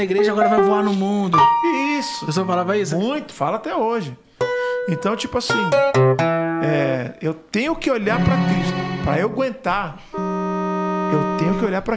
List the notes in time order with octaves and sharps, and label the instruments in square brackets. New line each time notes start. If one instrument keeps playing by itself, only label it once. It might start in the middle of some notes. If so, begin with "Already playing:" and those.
[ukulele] G#4
F5
G4
[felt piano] A#5 D6
[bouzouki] B4
A#4
C#4
C3
E3
[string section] C#3 F3 F#3 F#4
[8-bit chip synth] F#3 G4 [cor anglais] D#4